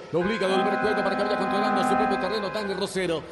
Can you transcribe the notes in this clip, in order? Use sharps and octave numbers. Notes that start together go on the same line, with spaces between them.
B4 C5 G#5
G#3 B3 C4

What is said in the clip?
Lo obliga a volver juego para que vaya controlando su propio terreno. Dani Rosero.